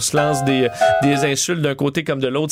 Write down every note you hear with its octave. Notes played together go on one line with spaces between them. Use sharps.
C5 F5 G5
D#5
G#4 E5 F#5
D#5 F5
G#4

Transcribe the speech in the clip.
se lance des, des insultes d'un côté comme de l'autre.